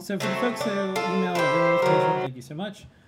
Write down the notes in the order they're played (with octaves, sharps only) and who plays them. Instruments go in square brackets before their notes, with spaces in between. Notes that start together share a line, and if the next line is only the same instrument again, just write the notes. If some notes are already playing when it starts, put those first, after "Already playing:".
[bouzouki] F#3 A3 C4
D4
F4 A4
[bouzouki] E4 F4 G4 [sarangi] C5
[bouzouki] D#3 A#4 [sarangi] F#3